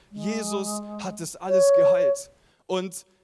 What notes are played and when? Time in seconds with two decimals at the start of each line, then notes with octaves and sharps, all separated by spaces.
0.11 G#3
1.48 C#5